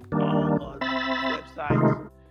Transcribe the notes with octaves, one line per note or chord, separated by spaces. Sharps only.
D#3 G3 A#3 D4
C4 E5 B5 A6
C3 D#3 G#3 A3 D#4 F4